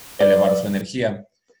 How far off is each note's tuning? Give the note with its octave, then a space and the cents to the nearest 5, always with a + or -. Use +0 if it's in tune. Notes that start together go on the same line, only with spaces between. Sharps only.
B4 -25 D5 +0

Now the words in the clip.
elevar su energía.